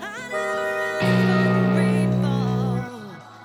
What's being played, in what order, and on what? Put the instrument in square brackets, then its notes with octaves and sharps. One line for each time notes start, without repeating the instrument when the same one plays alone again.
[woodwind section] G4 A#4 D#5
[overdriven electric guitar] B1 F#3